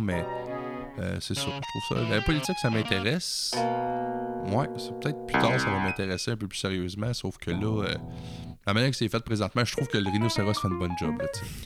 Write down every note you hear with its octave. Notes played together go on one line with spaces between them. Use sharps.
B2 G3 C#4 D#5 A#5
C#3 G#4
C#3
A#5
E3
G4
C3
G#5
E2
A#3
B2 A#3
C2
D#7
D1 A1 E2 B2
A#4
G6
G#5
E4
D#4
D6
F4
G#5
A#3
C#5
A#4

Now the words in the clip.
mais euh, c'est ça. Je trouve ça. La politique, ça m'intéresse. Ouais, c'est peut-être plus tard, ça va m'intéresser un peu plus sérieusement, sauf que là, euh, la manière que c'est fait présentement, je trouve que le rhinocéros fait une bonne job. Là.